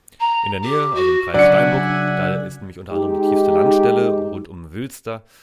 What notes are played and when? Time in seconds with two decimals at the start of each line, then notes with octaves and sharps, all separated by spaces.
0.20 A#5
0.63 G4
0.94 F#4
1.34 C#3 F#3 D4 D5 E5 F#5 G#5 C#7
2.91 G#3 D#4 G4